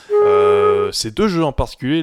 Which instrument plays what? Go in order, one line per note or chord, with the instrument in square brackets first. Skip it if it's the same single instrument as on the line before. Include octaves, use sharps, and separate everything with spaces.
[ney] G#4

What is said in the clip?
Euh, c'est deux jeux en particulier.